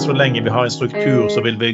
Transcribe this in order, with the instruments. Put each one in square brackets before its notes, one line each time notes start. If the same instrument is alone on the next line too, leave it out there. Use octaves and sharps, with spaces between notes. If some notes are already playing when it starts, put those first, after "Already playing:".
Already playing: [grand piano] D#3 F#3 C#4 G#4 [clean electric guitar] E3
[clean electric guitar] G#3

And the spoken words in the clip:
så lenge vi har en struktur, så vil vi